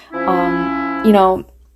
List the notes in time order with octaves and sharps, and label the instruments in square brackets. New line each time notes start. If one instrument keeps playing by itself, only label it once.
[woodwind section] F3 C#4 E4